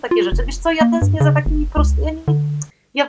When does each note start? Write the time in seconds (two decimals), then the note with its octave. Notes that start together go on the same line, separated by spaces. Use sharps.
0.11 F4
0.32 F1
0.81 A#3
1.02 G2
1.20 C#3
1.46 F#1
1.77 C#2
2.28 D3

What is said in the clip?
takie rzeczy. Wiesz co, ja tęsknię za takimi prostymi... Ja, nie... ja